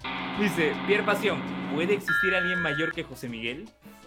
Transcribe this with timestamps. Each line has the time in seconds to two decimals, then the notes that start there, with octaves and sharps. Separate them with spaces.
0.05 F#2 C3
2.08 F6 G#6 A6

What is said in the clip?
Dice, Pierre Pasión, ¿puede existir alguien mayor que José Miguel?